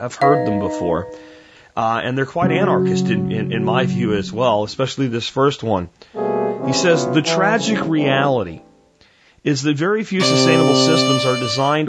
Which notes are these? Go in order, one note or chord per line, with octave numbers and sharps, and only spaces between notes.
D#4 B4 F5 G#6 A#6
C#3 F#3
B2 G3 A3 A#3 G#4
C3 E3 G#3 C4 C#4
F#3 B3 C#4 E4 F4
E3
C2 C#3
E3 G3 A3 C4 D4
C3 D5